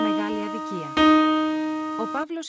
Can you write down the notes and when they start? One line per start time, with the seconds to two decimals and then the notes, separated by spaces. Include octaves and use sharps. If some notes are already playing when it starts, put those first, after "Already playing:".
Already playing: D#4
0.97 D#4